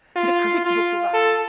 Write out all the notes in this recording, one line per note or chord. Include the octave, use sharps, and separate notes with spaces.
F4
F4
A4